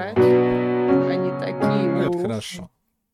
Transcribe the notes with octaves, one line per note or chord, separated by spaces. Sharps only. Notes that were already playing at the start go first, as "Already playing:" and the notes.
B2 F#3 B3 D4
C#3 F#3 C#4
C#3 G#3 C#4 G#4